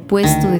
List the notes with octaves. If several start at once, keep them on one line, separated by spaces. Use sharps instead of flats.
D2 D#3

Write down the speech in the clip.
puesto de